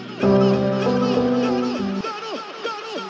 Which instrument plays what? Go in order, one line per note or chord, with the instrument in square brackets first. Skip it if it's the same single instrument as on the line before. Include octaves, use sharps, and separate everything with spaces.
[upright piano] C3 [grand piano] G3
[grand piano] G3
B3
B3
F#4
G3